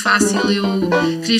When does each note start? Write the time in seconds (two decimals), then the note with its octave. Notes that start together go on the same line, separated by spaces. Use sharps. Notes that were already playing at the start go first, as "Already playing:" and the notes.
0.06 A#3
0.21 G#3
0.24 G3
0.34 D4 F#4 B4
0.44 G#3
0.64 G3 A#3
0.82 F3
0.92 D4 F#4 B4
1.01 E3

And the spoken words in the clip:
fácil eu querer